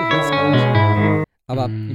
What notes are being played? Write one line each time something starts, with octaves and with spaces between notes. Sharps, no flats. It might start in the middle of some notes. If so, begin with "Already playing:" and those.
Already playing: E4
D#3 C#5
D3
C#4
B2 G#3
G#2 E4
G#2 D#3